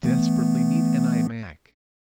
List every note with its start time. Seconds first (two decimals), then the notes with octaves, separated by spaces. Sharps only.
0.03 E3 A3 B3